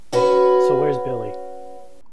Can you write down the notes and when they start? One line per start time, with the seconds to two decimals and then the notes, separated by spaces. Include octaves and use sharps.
0.13 C#4 F#4 B4